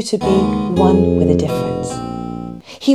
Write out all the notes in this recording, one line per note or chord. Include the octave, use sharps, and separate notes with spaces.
D#2 C#3 G#3 B3
F2 G#4
F1 B2
A#1 C4